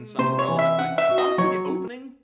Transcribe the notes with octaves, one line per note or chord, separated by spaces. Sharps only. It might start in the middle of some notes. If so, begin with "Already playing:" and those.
C3 C5
C#5
E3
E5
C4 F#5
E5
F#4
D#5
F#3 C#5
C4